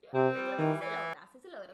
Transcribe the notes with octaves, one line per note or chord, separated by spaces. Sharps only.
C3 C4
G3
D#3 E3
E3